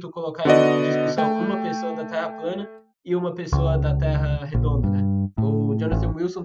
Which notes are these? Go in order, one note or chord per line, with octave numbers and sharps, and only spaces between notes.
D3 B3 F#4 D5 D#5
A3 G5
C#2
A#1
G2
A2
A1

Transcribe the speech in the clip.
tu colocar em discussão uma pessoa da Terra plana e uma pessoa da Terra redonda, né? O Jonathan Wilson